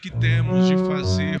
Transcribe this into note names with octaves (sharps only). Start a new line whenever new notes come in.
A#1
F#3
F#2